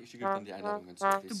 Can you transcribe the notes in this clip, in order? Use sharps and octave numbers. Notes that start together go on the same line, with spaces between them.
G3
G#3
G3